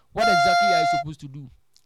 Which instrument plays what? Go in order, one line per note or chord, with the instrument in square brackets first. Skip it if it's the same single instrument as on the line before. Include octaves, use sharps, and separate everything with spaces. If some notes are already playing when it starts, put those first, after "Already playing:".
[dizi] F5